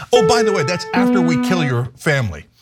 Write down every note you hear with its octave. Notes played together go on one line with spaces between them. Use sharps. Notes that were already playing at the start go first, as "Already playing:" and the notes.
A4
B3